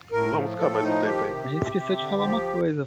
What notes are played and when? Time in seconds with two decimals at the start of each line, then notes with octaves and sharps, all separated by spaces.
0.11 A2 A#4
0.35 F3
0.59 A2 A4
0.82 F3 D#4
1.05 D#3 G4
1.29 C3
1.53 C3
1.76 C3
1.99 D3
2.22 F3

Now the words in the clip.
Vamos ficar mais um tempo aí. A gente esqueceu de falar uma coisa.